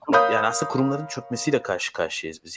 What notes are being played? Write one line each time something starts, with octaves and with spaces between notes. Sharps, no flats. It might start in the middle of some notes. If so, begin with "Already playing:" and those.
A#4 C#5 F5 B5 D#6 G6